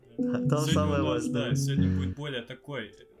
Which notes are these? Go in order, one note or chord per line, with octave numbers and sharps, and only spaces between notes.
B3
C#3
F#2
D#4
B3
C#3
F#2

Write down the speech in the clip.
да. Да, Там Сегодня самое у нас, важное. Да, сегодня будет более такой